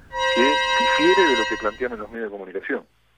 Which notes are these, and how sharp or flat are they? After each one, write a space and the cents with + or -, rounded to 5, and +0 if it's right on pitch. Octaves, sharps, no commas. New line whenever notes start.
C5 +0 A#5 +45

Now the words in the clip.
que difiere de lo que plantean en los medios de comunicación.